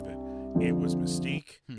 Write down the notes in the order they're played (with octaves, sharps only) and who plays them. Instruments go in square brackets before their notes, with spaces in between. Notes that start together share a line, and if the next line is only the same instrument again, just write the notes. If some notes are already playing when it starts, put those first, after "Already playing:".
Already playing: [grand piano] C2 D4
F2 D3 F3